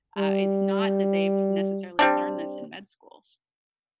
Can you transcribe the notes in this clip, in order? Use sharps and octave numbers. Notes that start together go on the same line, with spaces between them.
G3
G3 C4 D4